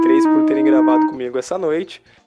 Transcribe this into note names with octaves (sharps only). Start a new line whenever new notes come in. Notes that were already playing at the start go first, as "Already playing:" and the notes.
Already playing: E4
D#4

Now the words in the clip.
três por terem gravado comigo essa noite.